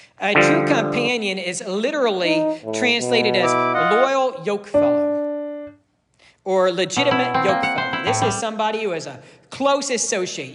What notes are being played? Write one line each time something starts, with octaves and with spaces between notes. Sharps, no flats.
D3 F3 G3
D#4
A2
B2
E4 D6
F4 D#5 F#5
D4
B2
E4
C4
A#3
F#5
C5
E4
A2
G3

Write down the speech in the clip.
A true companion is literally translated as loyal yoke fellow or legitimate yoke fellow. This is somebody who is a close associate.